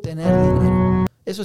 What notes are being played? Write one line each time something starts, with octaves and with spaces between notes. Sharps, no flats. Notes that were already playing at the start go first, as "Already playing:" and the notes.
F#1 E2 B2 F#3
F#3